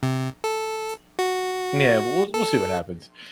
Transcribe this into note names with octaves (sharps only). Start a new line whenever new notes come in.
C3
A4
F#4
A4